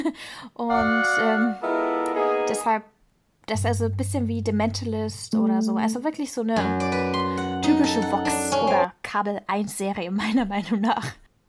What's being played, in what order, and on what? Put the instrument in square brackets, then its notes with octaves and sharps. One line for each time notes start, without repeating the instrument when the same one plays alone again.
[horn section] F#4 D5 F5 F#5
G#3 B3 E4 F4 A4 A#4
A#3 B3 D#4 G#4
[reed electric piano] G2
A3
[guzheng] F#2
D5
B4
C6
F#5
D#4
A4
F#5
D4
C#4
C4